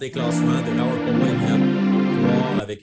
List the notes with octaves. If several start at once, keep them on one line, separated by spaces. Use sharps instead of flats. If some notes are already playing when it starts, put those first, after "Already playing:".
E3 A#3 D4
D3 G3 C4 F4
D3 G3 A#3 D4 G4